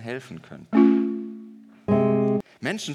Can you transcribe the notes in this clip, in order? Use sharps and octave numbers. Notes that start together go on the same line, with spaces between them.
A3 C#4 F4
C3 G#3